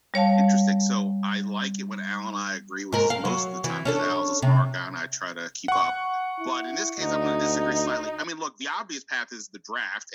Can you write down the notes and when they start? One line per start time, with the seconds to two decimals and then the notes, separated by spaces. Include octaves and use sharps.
0.14 G3 C#5 F5 A5
2.92 G#2 A#4
3.10 F5
3.25 F#3
3.64 E3
3.85 C#4 D4 A4
4.42 C3
5.68 F#5 C#6
6.39 E4
6.99 D2 D#4